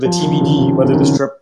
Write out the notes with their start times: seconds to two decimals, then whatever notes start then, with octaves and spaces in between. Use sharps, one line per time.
0.05 F3
0.23 D#3
0.41 C#3
0.58 C3
0.85 C#3
0.93 D#3
1.00 C#3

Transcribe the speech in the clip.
the TBD, whether this trip,